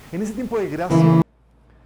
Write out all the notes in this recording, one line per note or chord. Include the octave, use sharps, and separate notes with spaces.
C#3 E3 A#3 E4